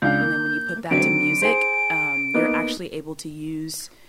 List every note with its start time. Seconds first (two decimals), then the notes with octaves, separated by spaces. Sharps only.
0.02 C#2 D4 F5 G6
0.21 A#3
0.91 D3 F#3 C4 D7
1.42 G#4 C5
2.34 A#3 B3 D#4